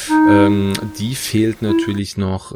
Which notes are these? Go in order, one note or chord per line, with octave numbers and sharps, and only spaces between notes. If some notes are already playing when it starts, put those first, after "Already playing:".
D#4
E4